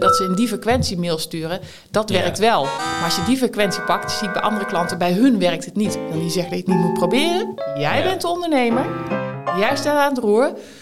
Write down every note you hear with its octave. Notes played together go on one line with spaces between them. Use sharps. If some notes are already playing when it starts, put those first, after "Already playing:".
B4 E6
C#4 A#4
E3 B3 G5
G#3 A#3 B4 C5 F#5
D#3 C4 C#4 A4 D5
D#4 G4 A#4 C5
G5
A3 F#4 G4 G#5 A5
C#5 E5
E2 C3 E3 F3 C4
C3 G3 C5 D#7
C#3
D5 F5 C6
A#1 C#4 D#5 A6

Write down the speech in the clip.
dat ze in die frequentie mail sturen. Dat werkt wel. Maar als je die frequentie pakt, zie ik bij andere klanten, bij hun werkt het niet. Ik wil niet zeggen dat je het niet moet proberen. Jij bent de ondernemer. Jij staat aan het roer.